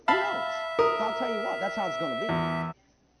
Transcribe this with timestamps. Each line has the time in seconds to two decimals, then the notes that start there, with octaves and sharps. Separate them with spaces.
0.08 E5 F5 A5 B5
0.79 A#4 D#6
2.29 E2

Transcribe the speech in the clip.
Who knows? But I'll tell you what, that's how it's going to be.